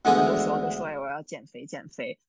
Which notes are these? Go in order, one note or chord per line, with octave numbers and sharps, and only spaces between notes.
D2 D3 E3 G#3 B3 G#5